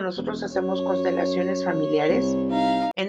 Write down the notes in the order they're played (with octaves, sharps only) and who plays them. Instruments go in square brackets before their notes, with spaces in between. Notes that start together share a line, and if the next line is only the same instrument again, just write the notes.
[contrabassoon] E1
[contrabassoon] F#2 [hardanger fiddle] C#5
[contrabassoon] C2
[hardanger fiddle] D#4 F5